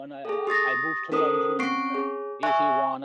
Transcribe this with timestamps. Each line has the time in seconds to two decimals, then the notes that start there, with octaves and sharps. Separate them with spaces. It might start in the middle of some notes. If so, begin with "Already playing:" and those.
0.25 G#4 A4
0.47 G4 D#6 A6 A#6
1.12 C#4 A4 A#4 C5 D#6
1.59 C4 C#4 C#6 C7 D7
1.90 G#4 C#5
2.43 E5 G#5 C#6 F#6